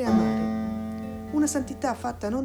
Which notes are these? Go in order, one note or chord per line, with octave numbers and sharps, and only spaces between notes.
A2 A3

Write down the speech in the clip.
e amare. Una santità fatta non